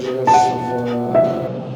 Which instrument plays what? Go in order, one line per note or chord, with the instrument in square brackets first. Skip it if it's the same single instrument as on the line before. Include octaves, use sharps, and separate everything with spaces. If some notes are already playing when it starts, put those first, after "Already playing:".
[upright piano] A5
F#5
E5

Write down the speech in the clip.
живешь в,